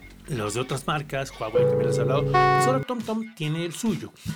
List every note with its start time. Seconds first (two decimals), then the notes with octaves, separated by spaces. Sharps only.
1.55 A2 C#3 G3 B4
2.34 F#4